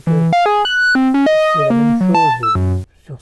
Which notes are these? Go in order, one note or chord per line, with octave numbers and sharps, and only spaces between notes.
E3
F5
G#4
F#6
C4
C#4
D#5
A#3
F#3
A5
E6
F#2